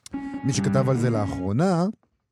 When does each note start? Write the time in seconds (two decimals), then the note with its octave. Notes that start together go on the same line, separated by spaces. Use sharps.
0.14 C#4
0.34 C#4
0.55 G2
0.76 D3
0.95 A#3
1.16 C#4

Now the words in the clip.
מי שכתב על זה לאחרונה,